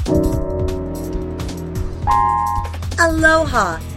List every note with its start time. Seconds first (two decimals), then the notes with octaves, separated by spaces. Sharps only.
0.08 F#2 D#3 D5
2.07 G#5 A#5 C6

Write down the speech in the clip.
Aloha,